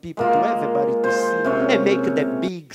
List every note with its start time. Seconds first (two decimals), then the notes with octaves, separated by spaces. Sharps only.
0.17 G#3 A#3 F4
1.04 C5 C6
1.44 C3 C#4 C#5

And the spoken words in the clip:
people to everybody to see and make the big